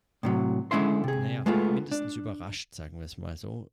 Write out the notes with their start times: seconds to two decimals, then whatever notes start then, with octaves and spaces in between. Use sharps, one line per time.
0.23 A2 C3 F#3
0.71 D3 G#3 C#4 E4 E5 C6
1.04 C3 G#4
1.46 G#3 A3 B3 F4
1.92 D4